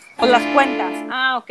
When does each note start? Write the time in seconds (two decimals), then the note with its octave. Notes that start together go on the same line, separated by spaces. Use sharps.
0.19 A3 D4 E4 F4 G#5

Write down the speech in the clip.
Pues las cuentas. Ah, ok.